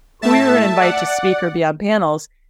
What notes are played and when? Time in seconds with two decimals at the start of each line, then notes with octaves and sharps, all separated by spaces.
0.22 A2 A3 E5 A5
0.81 D5 F#5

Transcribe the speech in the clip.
who you're going to invite to speak or be on panels,